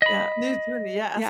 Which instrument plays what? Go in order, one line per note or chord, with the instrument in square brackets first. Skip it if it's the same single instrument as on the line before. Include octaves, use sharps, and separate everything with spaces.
[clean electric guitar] D#5 B5